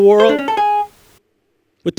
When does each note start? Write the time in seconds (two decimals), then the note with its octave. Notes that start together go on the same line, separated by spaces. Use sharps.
0.20 C5
0.29 D4
0.39 C#4
0.48 A4
0.57 G#4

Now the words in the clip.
world, with